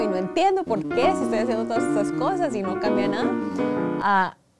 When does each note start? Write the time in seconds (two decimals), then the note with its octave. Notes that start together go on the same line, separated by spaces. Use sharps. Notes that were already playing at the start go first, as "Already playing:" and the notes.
Already playing: D4 D#4 F4 F#4
0.66 F2
0.75 D#3
0.84 D3
0.91 F2 F4
1.02 F#2 D#4 F#4
1.21 A#2
1.76 B2 D4 F4
1.88 D3
1.99 D3
2.12 D#3
2.30 D3
2.49 B2
2.64 G#2 F#4
2.75 F4
2.85 A#2 B3 D#4
2.94 B2
3.04 D3
3.22 B2 A#3 D4
3.31 A#2
3.41 G#2
3.50 F#2
3.58 D3 G#3 B3
3.76 F3 G#3